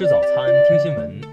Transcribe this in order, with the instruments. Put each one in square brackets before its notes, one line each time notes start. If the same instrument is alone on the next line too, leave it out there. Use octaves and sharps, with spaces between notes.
[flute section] D5